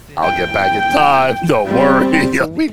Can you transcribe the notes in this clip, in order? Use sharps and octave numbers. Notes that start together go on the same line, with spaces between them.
G5
G3 C4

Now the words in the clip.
"I'll get back in time. Don't worry." It's a week.